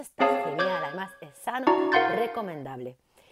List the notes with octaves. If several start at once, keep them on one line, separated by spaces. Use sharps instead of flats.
C4 G#4 C#5 F5 A5 D#6
C#5 D6 G6 G#6
D4 E4 F#4 D5 A#5
A#4 F5 F#5 C6 G6 A6